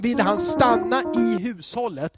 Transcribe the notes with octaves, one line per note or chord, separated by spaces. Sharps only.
C#4
D#4
F4
D#4
C#4
D#4
F4
F#4
F4
D#4
F4